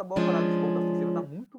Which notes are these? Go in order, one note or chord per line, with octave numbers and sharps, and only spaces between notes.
F3 G#3 C#4 D4